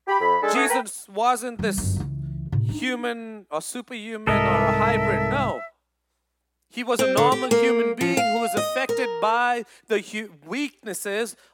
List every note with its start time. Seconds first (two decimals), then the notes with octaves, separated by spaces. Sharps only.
0.08 G4 B5
0.20 F2 B5
0.42 G#3 D4 G#4 A4
0.55 A3 B3 D4 F#4 G#5 D#6
0.69 A#4 B4 G5 B5
1.59 E3 G3
1.78 G1 F#2
1.96 C#2 E3
2.52 A2 C3
2.69 D4 D#4
4.27 C2 G#2 A4 A#4 D#5 E5
6.99 C4
7.17 D3
7.32 G4
7.51 A#3
8.01 F3
8.17 F5
8.57 D#5
8.89 A#4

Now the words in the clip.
Jesus wasn't this human or superhuman or a hybrid. No. He was a normal human being who was affected by the weaknesses